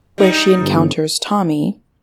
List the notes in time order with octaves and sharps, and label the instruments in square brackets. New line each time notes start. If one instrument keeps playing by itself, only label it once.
[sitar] G3 D#4
[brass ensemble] G1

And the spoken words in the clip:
where she encounters Tommy,